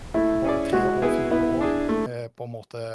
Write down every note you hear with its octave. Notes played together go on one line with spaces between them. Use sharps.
A3 E4
C#4 G#4 D5
G#3 F#4
B3 E4 G#4
B3 E4
D4 G#4
A3